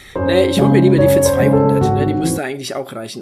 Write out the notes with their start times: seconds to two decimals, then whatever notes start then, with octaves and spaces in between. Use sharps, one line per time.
0.16 F#2 C5
0.57 C#3 G#3
0.98 F#2 C#5
1.26 C5
1.40 C#3 G#3
1.53 A4
1.81 G#1 F#4
2.23 E3 C4